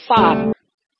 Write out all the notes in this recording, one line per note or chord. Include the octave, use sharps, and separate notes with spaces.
D2 C3 G3 A3